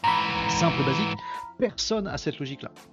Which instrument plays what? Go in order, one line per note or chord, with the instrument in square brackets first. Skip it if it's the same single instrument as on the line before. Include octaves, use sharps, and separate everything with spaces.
[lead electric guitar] G#2 E3 [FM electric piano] A#5 B5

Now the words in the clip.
Simple, basique, personne a cette logique-là.